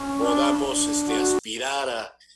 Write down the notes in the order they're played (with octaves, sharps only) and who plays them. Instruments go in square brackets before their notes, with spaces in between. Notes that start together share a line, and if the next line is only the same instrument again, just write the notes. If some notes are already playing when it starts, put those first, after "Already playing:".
Already playing: [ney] C#4
[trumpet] D4
[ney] D4
[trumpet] F#4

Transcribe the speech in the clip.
podamos este, aspirar a